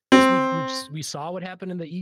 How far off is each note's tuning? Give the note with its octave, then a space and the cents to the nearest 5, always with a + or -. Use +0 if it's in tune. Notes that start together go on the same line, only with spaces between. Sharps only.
C4 +5